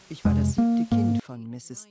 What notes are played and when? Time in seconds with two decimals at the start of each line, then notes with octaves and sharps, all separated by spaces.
0.25 F2 C3 G#3
0.58 A#3
0.92 G#2 A#3